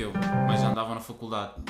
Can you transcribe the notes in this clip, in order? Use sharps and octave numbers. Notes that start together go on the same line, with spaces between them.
G3
C3
C3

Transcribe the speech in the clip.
eu, mas já andavam na faculdade.